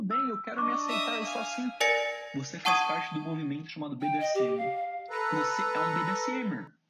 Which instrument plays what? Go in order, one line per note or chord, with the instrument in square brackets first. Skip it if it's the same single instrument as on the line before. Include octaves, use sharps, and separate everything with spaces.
[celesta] E6
[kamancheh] D4 D#5 [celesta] C#6 D6
[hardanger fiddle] E5 D#6
[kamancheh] F5 F6 [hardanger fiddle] G#5
[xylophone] A#4 D5 G#5 A6 A#6 C#7
F#5 A5 C#6 D#6 G#6 D#7
[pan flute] G5
D#5
G4
F5
[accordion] A4 B4 A#5